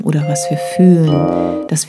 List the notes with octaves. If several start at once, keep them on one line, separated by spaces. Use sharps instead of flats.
C5 F5
F2 D#4 A#4 D5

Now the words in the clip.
oder was wir fühlen, dass